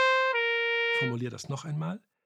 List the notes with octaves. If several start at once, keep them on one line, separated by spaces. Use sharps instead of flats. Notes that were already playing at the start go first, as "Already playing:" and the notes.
Already playing: C5
A#4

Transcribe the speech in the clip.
Ich formuliere das noch einmal.